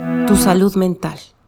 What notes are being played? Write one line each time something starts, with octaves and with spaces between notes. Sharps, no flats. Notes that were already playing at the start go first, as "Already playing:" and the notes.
Already playing: E3 B3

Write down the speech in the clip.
tu salud mental.